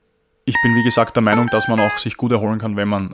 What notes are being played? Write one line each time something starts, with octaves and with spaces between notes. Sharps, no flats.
A#5
A4
G5
G#4